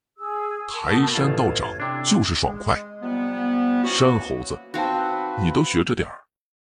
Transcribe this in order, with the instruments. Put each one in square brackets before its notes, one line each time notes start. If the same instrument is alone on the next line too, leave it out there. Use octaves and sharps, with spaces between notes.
[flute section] G#4 E6
A#4 F#5 A5
[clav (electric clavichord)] B2 A3 [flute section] A5 D#6 E6
[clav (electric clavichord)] A1 F4 A5 [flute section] G#6
[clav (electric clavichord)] C3 D4
[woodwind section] G#3
C3 F3 G3 B3
E3 F#3 A#3 C#4 F#4
[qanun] C4 F#4 [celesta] D#4 F5 A5 [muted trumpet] B4